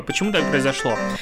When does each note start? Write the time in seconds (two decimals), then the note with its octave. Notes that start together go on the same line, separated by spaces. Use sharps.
0.10 G5
0.24 F5
0.38 C3 G3 C4 G4
0.53 F4
0.67 G4
0.79 A4
0.90 G4
0.96 A#2 G3 C4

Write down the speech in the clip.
Почему так произошло?